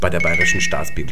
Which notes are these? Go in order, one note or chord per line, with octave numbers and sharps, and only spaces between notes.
C#7
C7
C#7
A#6
E7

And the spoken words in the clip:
bei der Bayerischen Staatsbibliothek.